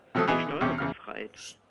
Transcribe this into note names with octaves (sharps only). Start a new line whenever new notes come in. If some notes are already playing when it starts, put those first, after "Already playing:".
C3 F3 F#3 A3 A4 D#6
E3 B3 D#4 G#4
D3
E2 C3 C#4 G4 D6
E2 C#3 F6